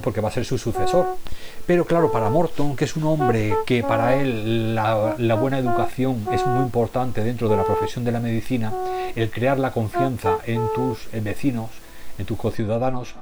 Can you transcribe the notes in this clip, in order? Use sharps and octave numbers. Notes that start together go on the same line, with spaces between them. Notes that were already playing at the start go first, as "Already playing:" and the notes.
F#4
A4
F#4
A4
C#4
D#4
D#4
F4
F#4
A4
F#4
F4
A4
A4